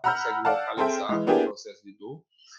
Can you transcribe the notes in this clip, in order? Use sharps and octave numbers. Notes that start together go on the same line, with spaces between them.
F#5 A#5 B5 E6 F6 G6
D5 F5 F#5 A5
C4 G#4 A4 C5 E5 G5
E3 G#3
A#3 B3 D4 E4 G4 G#4